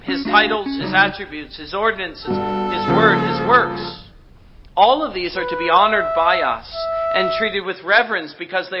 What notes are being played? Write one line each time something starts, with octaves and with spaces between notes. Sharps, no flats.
C#4
A3 D4 F#4 F5
C#4
C#3 F#3 G3 D#4
G2 B2 A4
C#3 F3 A#3
B4
E5
E5